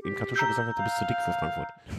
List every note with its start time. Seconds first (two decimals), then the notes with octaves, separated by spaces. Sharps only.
0.01 G4
0.36 A#5 E6 G6
0.79 F5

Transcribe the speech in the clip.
ihm Kartuscha gesagt hat, du bist zu dick für Frankfurt.